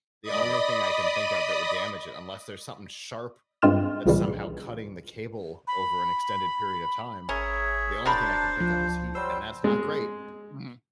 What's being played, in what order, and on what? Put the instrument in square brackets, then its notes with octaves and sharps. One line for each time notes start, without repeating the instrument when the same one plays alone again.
[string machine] D5 D#5 B5 D#6
[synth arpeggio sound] G2 G#3 C4 F4 F6 E7
C2 A#2 C#3 E3 G3
[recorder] B5
[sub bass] G#1 [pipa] C#4 A#4 [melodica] G#4 C#5 E5
[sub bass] D#1 [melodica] D4 C5 [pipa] F#4 A#4 B5 [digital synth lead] A6
[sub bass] C#2 [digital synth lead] F3
[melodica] F#3 G3 E6 [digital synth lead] C5
[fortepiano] G#3